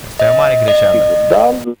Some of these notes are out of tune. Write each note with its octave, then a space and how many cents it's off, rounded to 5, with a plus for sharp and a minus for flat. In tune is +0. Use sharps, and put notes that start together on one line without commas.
D#5 +35
D#5 -35